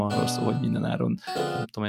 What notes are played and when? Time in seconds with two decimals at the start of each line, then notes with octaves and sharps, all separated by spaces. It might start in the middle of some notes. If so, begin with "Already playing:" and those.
0.10 B2 G#3 B3 D4
1.27 F#4
1.36 F2 D3 G#3 B3 F4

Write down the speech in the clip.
arról szól, hogy minden áron, nem tudom